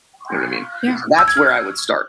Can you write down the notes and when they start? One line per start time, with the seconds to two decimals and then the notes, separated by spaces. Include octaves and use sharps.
1.19 E6
1.28 G#6
1.37 F6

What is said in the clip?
You know what I mean? Yeah. That's where I would start.